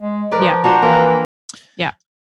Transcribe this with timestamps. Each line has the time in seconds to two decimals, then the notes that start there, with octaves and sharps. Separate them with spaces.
0.01 G#3
0.31 F3 A#4 B4 D5
0.64 F3 D4 F#4 C5 A#5
0.82 E3 A#3 C4